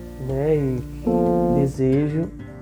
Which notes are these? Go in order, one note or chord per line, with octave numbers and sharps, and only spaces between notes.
F3 A#3 B3 A4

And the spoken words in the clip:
né, e desejo,